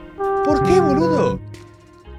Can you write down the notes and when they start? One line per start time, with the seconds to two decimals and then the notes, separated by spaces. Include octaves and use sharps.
0.20 G4
0.61 C#3 F#3
1.00 B4